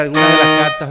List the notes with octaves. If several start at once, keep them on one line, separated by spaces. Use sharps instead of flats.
D#3 D#5